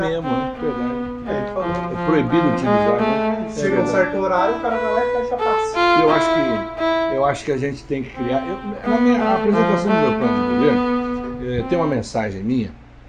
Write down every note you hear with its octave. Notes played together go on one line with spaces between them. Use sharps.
C4
B3
G#3
F3
F3
F3
G#3
A3
D4
E4
B4
A4
F4
E4
E4
C4
B3
A3
F3
A3
B3
C4